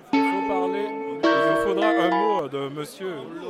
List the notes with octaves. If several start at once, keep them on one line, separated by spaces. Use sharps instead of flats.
C#4 A4 A5 C#7
E4 A#4 D5 E5 C#6 G6
F5 A6
G#5 B5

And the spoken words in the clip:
Il faut parler, il nous faudra un mot de monsieur.